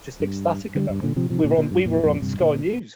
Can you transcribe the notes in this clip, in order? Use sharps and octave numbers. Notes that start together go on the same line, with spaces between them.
G2
D3 G3
G2
A#2 D3
C3 F3
C3 F3
A#2 D3
A#2 D3
G2
F2 A#2
F2 A#2
G2 C3
A#2 D3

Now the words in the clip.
just ecstatic about it. We were on we were on Sky News